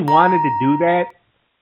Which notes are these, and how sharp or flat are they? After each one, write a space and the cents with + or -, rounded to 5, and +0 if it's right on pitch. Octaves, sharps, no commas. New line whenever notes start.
A#5 +10